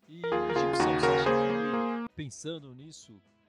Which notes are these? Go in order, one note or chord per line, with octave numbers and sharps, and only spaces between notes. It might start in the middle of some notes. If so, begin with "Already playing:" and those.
A#4
D#2 F4 G#4
A#4
C#3 F4 G#4
F4
D#2 D#4 F#4
C#3 F#4 A#4
A#3 G#4 C5
A#3
A#3